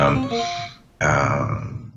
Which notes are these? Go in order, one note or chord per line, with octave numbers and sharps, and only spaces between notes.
A4
C4
C#5
A#3
F4